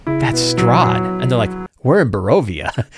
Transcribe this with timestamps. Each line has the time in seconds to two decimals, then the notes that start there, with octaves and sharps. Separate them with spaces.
0.07 C#3 E4
0.33 B2 B3
0.58 A#2 F#3
0.71 B2
0.83 A#2 F#3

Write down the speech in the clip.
that's Strahd. And they're like, we're in Barovia.